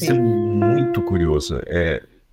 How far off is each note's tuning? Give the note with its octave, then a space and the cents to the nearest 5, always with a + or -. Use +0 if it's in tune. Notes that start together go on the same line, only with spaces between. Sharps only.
F4 -5
F4 -20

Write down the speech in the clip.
Isso é muito curioso. É,